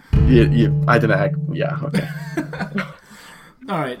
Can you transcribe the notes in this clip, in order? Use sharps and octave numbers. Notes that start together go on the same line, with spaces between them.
D3 E3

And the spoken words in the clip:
you, you, I didn't act. Yeah, okay. All right.